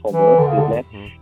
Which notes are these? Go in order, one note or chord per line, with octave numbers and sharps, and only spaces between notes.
E3
D3
C#3
D3